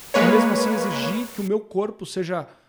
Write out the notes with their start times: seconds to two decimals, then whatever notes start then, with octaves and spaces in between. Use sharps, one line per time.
0.14 G#3 A#3 B4 C#5